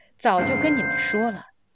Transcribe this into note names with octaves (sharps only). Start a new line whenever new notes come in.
E2 G2 C#3 C5